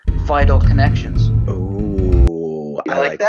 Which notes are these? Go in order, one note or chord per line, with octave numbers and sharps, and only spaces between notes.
D#4
E1
A2
F2
A2
G#2
G2
G#1
B1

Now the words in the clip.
vital connections? Ooh, I like, like that?